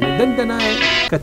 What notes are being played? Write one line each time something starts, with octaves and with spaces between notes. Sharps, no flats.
C#4 F#4
B3
B3 E4 F4 B5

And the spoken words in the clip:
dendena je kad